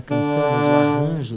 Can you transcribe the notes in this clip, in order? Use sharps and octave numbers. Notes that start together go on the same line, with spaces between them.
D3 D4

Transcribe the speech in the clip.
canção, mas o arranjo